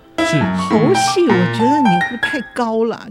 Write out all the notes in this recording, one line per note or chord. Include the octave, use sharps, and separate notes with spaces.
E4
F#2
C#6
A2
G5
D6
A#2
A5
G5
A#6
G#6